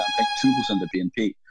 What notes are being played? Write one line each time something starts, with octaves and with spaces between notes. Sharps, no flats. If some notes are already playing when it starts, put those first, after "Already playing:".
Already playing: G#5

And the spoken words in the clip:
er omkring 20% af BNP,